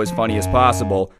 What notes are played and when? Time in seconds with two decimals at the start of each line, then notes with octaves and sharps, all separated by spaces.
0.05 F3
0.27 F#2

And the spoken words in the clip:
as funny as possible.